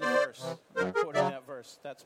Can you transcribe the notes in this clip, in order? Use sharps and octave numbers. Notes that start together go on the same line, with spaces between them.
E2 C5 D5
C3 E3
F#2 A#4 C5
G#4 A#4
C#3 F#3 D5 E5